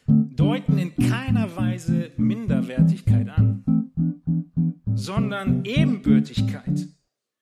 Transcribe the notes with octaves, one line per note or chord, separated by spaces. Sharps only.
D3 A3 C4
D3 G3 D4
D3 F#3 C4
B2 G3 B3 D4
A2 F#3 A3 C4
B2 A3 D4
C3 E3 A3 C4
B2 A3 D4
C3 F#3 A3 C4
E3 G3 C4
A2 G3 B3
A2 G3 C4
E3 A3 C4
E3 B3 D4
E3 B3 D4
E3 B3 D4
A2 G3 C4
C3 G3 C4
C3 F#3 B3
D3 G3 B3
D3 A3 D4
A2 G3 C4
D3 F#3 A3 D4